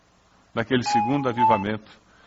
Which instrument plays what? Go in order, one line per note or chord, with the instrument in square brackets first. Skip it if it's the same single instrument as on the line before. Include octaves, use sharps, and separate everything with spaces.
[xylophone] G#5
[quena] A5